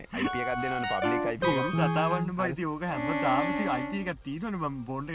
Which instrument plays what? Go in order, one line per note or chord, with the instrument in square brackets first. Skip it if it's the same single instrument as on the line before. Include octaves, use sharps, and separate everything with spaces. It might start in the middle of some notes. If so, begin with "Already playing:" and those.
[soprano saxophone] F#5 [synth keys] C#6
[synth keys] A#5
D4 F4 D5
[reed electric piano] C5 B5 [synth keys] C#6 D#6 G6
[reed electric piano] E3 [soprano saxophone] G#4
[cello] C#4 D4